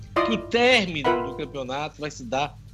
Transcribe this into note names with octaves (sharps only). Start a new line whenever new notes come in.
E4 F4 D5 D#5 C6 D#6
F4 A#4 B4 E5 F#5 B5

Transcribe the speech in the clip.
que o término do campeonato vai se dar